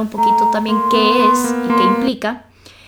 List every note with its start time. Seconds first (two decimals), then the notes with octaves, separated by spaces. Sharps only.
0.18 A3 A#5
0.68 A#3 C6
0.94 B3
1.19 B3
1.44 A#3
1.70 A#3 C6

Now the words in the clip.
un poquito también qué es y qué implica.